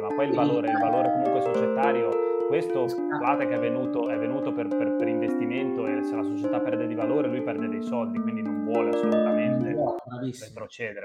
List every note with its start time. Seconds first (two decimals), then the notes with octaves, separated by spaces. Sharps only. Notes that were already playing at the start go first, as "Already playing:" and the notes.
Already playing: A4
0.10 D4 A5
0.40 D4
0.68 D#4 G5
0.80 F5
0.93 D#4 D#5
1.06 F5
1.25 G4 D5
1.46 A#4
1.54 A3 C5
1.83 F4 A#4
2.12 A4 A#4
2.40 F4
2.70 F4
2.98 D4
3.27 D4 C5
3.34 D5
3.42 C5
3.56 D4 D5
3.85 D4
4.06 C5
4.13 D4 D5
4.43 D4
4.71 D4 C5
5.00 F4
5.28 C4
5.58 G4
5.87 D4
6.15 D4
6.44 D#4 C5
6.73 D#4
7.01 D4 C5
7.31 D4
7.39 A4
7.59 A#3
7.87 A#3
8.17 A3
8.46 D4
8.75 F4 A#4
8.93 D5
9.03 A3
9.12 D#5
9.32 D4
9.61 F4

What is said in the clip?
Ma poi il valore, il valore comunque societario, questo guardate che è venuto, è venuto per, per, per, investimento e se la società perde di valore lui perde dei soldi, quindi non vuole assolutamente non vuole, retrocedere.